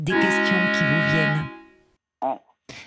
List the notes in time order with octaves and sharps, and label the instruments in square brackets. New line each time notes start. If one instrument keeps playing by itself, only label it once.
[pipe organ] G#3 C#4 [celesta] E4 F#4 G#6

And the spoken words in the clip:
des questions qui vous viennent.